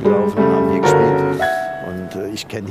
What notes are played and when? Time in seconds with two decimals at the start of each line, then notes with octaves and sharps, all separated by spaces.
0.04 G3 G#3
0.37 C#3 G3 A3
0.83 G1 C#3 C#4 F#4 A4 A#4
1.39 E5 F#5 G#6